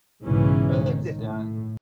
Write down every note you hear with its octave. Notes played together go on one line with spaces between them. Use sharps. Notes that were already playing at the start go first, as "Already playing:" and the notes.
B1 G#2 C#3 E3 C#4
D#3
A2